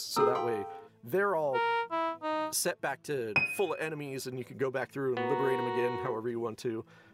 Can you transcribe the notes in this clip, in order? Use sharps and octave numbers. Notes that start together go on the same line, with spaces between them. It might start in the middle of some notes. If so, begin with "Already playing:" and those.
C4 G#4 A4 A#5 E6
F5 G5 C6
A#4
E4
D#4
D#7
B3 F#4 A#4 A#5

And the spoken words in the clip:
so that way they're all set back to full of enemies, and you can go back through and liberate them again, however you want to.